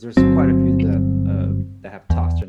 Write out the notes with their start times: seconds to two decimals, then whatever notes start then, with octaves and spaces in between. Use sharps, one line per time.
0.17 G1 F#3 C4
2.10 E2